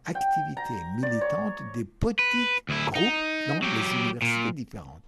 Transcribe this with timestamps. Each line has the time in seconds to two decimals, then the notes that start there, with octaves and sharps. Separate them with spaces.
0.15 G5
0.57 A#5
1.03 D5
1.21 C#5
2.19 B4
2.69 D2 E4
2.95 D#4
3.63 F#3 G4
4.22 A#2